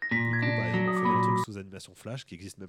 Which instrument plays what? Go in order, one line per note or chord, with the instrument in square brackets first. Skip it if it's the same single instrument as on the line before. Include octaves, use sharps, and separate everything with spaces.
[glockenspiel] A#6
[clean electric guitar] A#2 [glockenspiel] B6
[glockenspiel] G#6
[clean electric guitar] D4 [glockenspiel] A#6
[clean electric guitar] F#3 [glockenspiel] A#6
[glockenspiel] D#6
D6
[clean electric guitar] A#2 [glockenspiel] B5